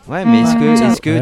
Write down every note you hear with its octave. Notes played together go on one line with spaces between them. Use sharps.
A#3
A#3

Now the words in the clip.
Ouais, mais est-ce Ouais, que, est-ce que Ouais.